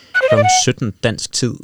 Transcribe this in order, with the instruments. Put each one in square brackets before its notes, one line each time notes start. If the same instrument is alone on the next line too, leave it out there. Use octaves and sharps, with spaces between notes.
[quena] F#6
C5
D#5
D5
F#5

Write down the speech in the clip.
kl. 17 dansk tid.